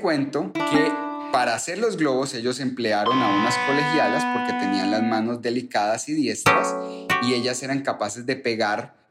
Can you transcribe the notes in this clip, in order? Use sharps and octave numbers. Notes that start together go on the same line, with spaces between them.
D4 E4
C#4 A#6
B3 C6
F#3 A3 B3 C#4 G4
F#4 G4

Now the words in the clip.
cuento que para hacer los globos ellos emplearon a unas colegialas porque tenían las manos delicadas y diestras y ellas eran capaces de pegar